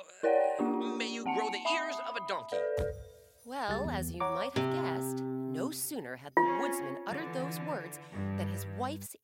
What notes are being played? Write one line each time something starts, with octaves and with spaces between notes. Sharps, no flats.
E4 A#4 C#5 D5 F#5 G5
A#3 D4 F4 G4
C4 F#5 A5 C#7
E5 B5 D#6
A4 B4 D5
C#2 G3 G4 G#4 A6
E2
C#5 F#5 A#5 C#6 D6
C3
C4 C#4 F4
D3 E3
G2